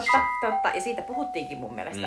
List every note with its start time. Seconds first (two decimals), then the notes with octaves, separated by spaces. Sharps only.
0.06 B5 D#6 B6 C7
0.52 G5
1.13 F#5